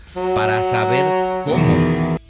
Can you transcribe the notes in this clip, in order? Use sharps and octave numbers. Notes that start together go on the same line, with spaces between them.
F#3
E2 B2 D#3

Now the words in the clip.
para saber cómo